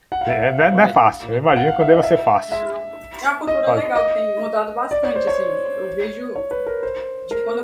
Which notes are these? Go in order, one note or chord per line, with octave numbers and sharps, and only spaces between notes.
F#5
F5
E5
F5
F5
F5
F#5
F5
E5
D#5
E5
E5
D#5
D#5
D5
C#5
C5
C#5
C#5
B4
A#4
C5
A#4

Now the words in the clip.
é, não, é, não é fácil. Eu imagino que não deva ser fácil. É uma cultura Pode. legal que tem mudado bastante, assim. Eu vejo de quando eu